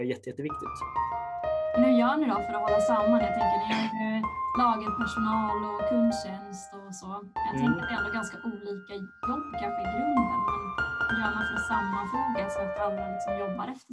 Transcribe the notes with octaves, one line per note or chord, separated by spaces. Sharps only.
D#6
D6
C6
A#5
F5
D#5
D#5
F5
D#5
D#5
F5
A5
C6
D6
D#6
F6
D#6
C6
A#5
D#5
G5
A5
A5
F6
G6
F6
D#6
F5
F5
C6
D6
F6
F6
G6
F6
G6
F6
A#5
C6
A5
D5
D5
D#5
F5
D5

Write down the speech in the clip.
jag är jätte, jätteviktigt. Men hur gör ni då för att hålla samman? Jag tänker ni har lagerpersonal och kundtjänst och så. Jag mm. tänker att det är ändå ganska olika jobb kanske i grunden, men hur gör man för att sammanfoga så att alla liksom jobbar efter